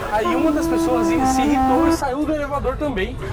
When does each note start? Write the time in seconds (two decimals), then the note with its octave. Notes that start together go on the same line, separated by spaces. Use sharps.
0.24 F4
0.31 E4
0.46 D4
0.60 E4
0.89 E4
1.18 C4
1.33 C4
1.44 D4
1.54 C4
1.76 E4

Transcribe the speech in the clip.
Aí uma das pessoas se irritou e saiu do elevador também.